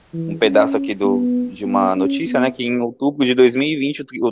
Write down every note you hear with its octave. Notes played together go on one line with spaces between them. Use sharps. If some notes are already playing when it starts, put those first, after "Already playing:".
E3
C#4
B3
B3
C#4
B3